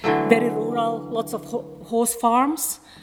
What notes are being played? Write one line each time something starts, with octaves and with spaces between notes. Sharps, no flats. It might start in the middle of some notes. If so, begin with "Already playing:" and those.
D3 E3 F#3 A3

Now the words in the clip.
very rural, lots of ho- horse farms,